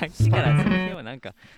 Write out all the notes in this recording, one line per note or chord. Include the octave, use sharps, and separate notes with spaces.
A2
B2
D3
F#3
G#3
F#3